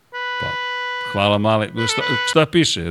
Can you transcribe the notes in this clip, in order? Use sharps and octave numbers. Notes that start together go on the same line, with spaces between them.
B4
B4
A4
B4